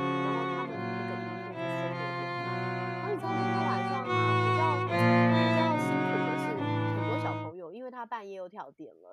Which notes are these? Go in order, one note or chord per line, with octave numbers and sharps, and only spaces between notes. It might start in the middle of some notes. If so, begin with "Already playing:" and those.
Already playing: C#3 F3 F#4
A#2 F#3 F4
C3 F3 E4
F4
B2 F#3
A#2 F#3 G4
A2 E3 F#4
A#2 F3 F4
E4
C#3 F#3 D#4
A2 E3 D4
D#4